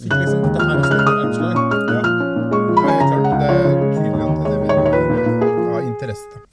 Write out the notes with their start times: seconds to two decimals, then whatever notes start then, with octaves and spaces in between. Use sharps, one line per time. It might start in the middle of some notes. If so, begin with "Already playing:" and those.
0.11 C#3 F#6
0.27 G#3
0.43 D#2
0.59 F3 F6
0.74 C#3
0.83 F6
0.90 G#3 F#6
0.99 F6
1.07 G#3 D#6
1.23 A#2
1.40 A#2
1.55 C#4 C#6
1.71 G#3 F6
1.88 A#2 F#6
2.03 F3 F6
2.20 C#4
2.36 A#2
2.51 G#3 C#6
2.68 F3
2.77 B5
2.84 C#4 G#5
3.00 C#3 A#5
3.16 G#3
3.24 F#5
3.32 C#2
3.49 F3 C#5
3.65 C#3
3.81 G#3
3.96 D#3
4.13 D#2
4.29 D#2
4.45 G#3 C#5
4.61 D#3
4.69 C#5
4.77 D#2
4.86 C#5
4.93 F3 B4
5.10 A#2
5.17 B4
5.26 A#2
5.41 A#3 G#4
5.57 F3